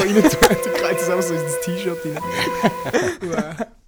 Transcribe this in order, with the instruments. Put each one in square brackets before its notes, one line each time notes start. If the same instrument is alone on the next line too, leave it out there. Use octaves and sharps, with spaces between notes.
[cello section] F4 C5 E5 [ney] B4
[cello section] F2 B4 C5 [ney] B5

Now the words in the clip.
da rein tun, dann kreist es einfach so in das T-Shirt rein.